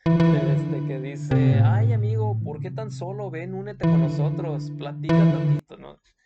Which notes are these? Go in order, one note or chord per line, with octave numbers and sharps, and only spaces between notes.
E3
E3
D3
C3
A2
E3
D3
C3
E3
D3
E3
D3